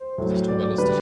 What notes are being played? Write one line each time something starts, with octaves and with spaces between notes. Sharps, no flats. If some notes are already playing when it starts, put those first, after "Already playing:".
Already playing: C5
A2 F#3 A3
D5
D5
D3 G3 B4